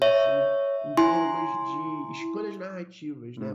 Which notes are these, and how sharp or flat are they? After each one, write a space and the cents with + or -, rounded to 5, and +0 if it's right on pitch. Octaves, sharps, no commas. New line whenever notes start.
C#5 +0 E5 +0
E4 +0 G#5 +0 C6 +0